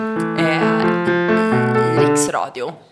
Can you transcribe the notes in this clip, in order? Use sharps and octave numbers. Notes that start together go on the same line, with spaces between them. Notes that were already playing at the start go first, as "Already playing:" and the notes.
Already playing: A3
E3
E3
A3
F3
F3
A3
B2
A4
D3